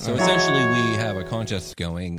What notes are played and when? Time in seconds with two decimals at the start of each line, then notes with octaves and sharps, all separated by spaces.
0.19 E3 F#3 G#3 C#5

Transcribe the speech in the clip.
So right. essentially, we have a contest going.